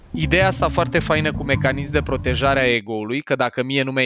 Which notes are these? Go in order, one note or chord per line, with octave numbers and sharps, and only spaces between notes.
B3
C#2 C4
B2 D4
C4
C#2 C#4
B2
G#1 A3
G2 D3 A3
G#1 A#3
B3
G2 D3 C4
C#4
F1 D4
D#2 D3
F1
D#2 D3
G#1 C#4